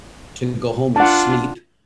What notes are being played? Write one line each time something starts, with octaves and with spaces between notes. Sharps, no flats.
D4 F4 F#5 A5